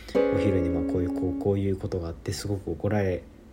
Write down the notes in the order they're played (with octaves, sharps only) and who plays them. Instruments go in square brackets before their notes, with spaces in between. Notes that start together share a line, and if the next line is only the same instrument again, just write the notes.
[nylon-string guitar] C#4 G#4 B4 C5 D5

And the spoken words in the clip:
お昼にまこういうこうこういうことがあってすごく怒られ